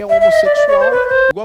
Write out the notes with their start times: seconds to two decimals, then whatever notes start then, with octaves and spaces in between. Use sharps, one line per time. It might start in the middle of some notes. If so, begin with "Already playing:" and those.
0.09 E5
0.21 E5
0.32 D#5
0.45 D5
0.57 D5
0.68 C#5
0.80 C5
0.91 B4
1.09 C5